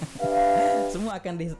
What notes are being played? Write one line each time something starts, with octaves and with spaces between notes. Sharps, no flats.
D4 G4 B4 E5 F5